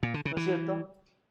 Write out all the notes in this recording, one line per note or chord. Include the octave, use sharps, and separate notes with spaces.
A#2
D3
C#3
E3